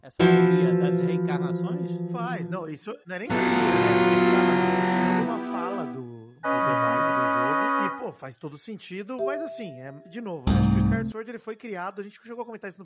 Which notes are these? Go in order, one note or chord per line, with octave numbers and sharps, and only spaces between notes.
E3 F3 E4 F#4 C5
F#3 B3 E4 F4 G4 A4
C#4 B4 D#5
G4 E5
C2 G#2 C3 A3